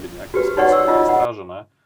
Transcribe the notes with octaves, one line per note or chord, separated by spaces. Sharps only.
F#4 G4 B4
D#4 F#4 C#5 D5 F#5 C#6
E6
D#4 F4 D#5
F#5